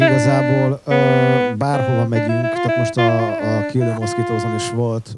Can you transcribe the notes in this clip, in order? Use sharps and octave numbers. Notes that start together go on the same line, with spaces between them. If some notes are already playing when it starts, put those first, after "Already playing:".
E4
D4
B3
C4
D4
E4
E4
F4
E4
F4
E4
F4
E4
D4
E4
F4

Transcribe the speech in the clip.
igazából bárhova megyünk, tehát most a, a Kill the Mosquitoes-on is volt,